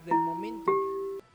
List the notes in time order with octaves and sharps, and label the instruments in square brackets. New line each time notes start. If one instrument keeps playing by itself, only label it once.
[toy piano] E4
G4